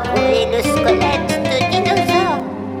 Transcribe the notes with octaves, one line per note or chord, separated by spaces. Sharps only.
B3
C4
D4
D#4
F#4
F4
E4
D#4
E4
F4
F#4
F4
F4
F4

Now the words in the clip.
trouvé le squelette de dinosaure.